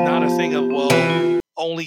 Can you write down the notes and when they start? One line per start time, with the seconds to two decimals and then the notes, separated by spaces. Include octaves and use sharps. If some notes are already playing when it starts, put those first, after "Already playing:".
Already playing: F3 B3
0.12 G4
0.32 G4
0.51 G4
0.70 C4
0.90 E3 F4
1.10 F4